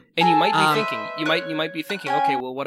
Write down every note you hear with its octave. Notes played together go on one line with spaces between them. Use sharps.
G#4 A4 A#5
B4 C5 D#5 E5
C#5 F#6
F#6
C#4 G5 G#5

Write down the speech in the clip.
and you might be Um, thinking, you might you might be thinking, okay, well, what